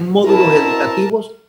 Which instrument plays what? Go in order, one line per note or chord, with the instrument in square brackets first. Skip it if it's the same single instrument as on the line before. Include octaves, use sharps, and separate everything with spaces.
[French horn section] B2 C4 E4 [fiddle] A#4 A5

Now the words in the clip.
módulos educativos